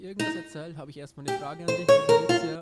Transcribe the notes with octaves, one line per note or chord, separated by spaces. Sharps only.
D#4
G4
C5
C#5
A#4
F4